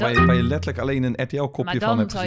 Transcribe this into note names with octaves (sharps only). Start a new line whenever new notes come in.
F2 G4 D#6 A#6